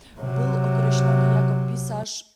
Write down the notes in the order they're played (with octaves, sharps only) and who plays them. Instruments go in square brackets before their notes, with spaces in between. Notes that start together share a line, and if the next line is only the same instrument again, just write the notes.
[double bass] C3 F#3